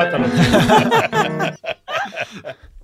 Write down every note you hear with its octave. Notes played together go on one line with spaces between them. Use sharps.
A4 C5
A#3 B3 F4 G#4 A4 B4
D#3 F#3 A3